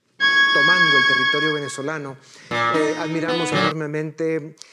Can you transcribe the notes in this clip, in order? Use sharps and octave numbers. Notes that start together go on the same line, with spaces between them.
C#6 G#6
A#2
D#4
B3
A#2 F#3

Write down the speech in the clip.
tomando el territorio venezolano, eh, admiramos enormemente